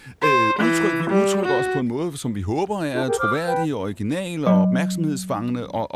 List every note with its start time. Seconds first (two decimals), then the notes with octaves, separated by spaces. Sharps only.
0.22 C5
0.59 E3
1.10 G3
1.45 F#4
2.93 D4 F4 G#4
3.06 G4 G#4 A#4
3.19 C5 D6 D#6 F6
3.33 E6
3.46 B4 G5
4.47 F#3